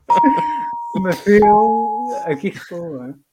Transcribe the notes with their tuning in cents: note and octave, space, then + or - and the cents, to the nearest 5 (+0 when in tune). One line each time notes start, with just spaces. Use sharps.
A#5 +20
G#5 +15